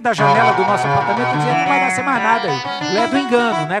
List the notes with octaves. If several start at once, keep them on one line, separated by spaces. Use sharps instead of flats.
C#3
B2
A#2
B2
C#3
A#2
B2
D3
E3
F#3
G3
A#3
B3
C#4
D4
E4
F#4
F#4
E4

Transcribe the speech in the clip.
da janela do nosso apartamento e dizia: não vai nascer mais nada aí. Lé do engano, né?